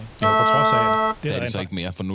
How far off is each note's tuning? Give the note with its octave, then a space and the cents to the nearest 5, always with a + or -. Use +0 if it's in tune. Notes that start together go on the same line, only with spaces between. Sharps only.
A3 +0 E5 -20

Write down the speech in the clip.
Ikke? Jo. Altså, på trods af, at det, Det er der det så ikke mere, for nu